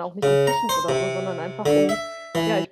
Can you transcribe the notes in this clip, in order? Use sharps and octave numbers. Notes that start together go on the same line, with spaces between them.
C#3
A#5
C5
C3
D3
E5
E3